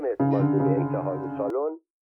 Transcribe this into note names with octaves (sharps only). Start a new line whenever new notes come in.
C#3
D3
C#3